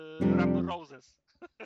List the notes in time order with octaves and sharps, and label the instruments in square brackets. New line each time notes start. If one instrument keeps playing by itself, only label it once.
[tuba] F2 [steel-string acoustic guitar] C3 G3 D4